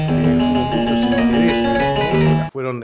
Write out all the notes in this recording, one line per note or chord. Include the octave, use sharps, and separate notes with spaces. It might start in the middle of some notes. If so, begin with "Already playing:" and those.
Already playing: D#3
E2
E2
G#3
G#3
A#2
A#2
B3
C#5
A#3 D#5
A#2
A#2 B4
C#4
C#5
C#3 B4
G#3
B4
D#2 B4
A#4
E3